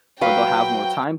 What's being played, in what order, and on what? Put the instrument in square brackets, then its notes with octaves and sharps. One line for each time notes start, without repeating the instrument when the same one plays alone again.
[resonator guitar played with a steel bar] F#3 B4 F5 [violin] G5